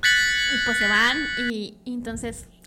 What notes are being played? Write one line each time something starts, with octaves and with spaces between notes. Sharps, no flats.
F#6 G#6 A6 B6 C#7 F#7
B6